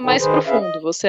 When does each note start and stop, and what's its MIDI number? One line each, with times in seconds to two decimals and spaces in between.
0.06 0.14 47
0.06 0.14 52
0.06 0.14 63
0.06 0.14 69
0.06 0.14 72
0.06 0.14 79
0.19 0.39 51
0.19 0.39 68
0.19 0.39 71
0.19 0.39 72
0.47 0.57 61
0.47 0.57 68
0.47 0.57 71
0.47 0.57 76
0.47 0.57 77
0.60 0.76 75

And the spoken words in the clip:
mais profundo. Você